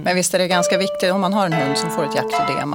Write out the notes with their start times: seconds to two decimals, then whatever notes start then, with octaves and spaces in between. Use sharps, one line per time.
0.51 D5
1.51 A3 E4 A4 F#5
2.32 F5 B5 E6